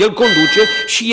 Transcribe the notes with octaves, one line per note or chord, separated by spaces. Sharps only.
G6 B6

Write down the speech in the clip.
el conduce și